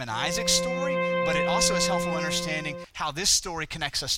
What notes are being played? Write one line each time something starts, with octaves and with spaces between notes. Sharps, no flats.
F3 C5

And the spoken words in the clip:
and Isaac's story, but it also is helpful in understanding how this story connects us